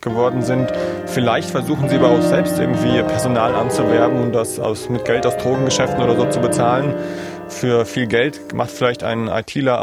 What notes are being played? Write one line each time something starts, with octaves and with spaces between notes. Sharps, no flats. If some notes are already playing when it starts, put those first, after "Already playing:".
G2 F4
F3 D#4
G2 D4
C5
F3 D#5
D5
G2 C5
F3
G2 F4
F3
F2
D#3
F2
D4
D#3 D#4
F4
F2 D#4
D#3 D4
F2
D#3
G2 D#4
D#3 C5
G2 D#5
D#3 C5
G2 C5
B4
D#3 G#4
G4
G2 D#4
D4
D#3 D#4
B2
B2
B2
G#4
C5
B2 D5
F5
D#5
G2 D5
D3 F3 C5
G2 B4
G#4
D3 F3 C5 F5
G2 D#4
D3 F3 D4
G2 D#4
D3 F3 D4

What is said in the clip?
geworden sind. Vielleicht versuchen sie aber auch selbst irgendwie Personal anzuwerben und das aus, mit Geld aus Drogengeschäften oder so zu bezahlen. Für viel Geld macht vielleicht ein ITler